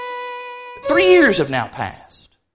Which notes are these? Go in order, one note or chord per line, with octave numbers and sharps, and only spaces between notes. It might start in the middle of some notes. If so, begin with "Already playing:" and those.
Already playing: B4
C#5